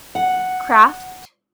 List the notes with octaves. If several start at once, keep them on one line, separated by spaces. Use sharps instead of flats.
F#5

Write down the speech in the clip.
craft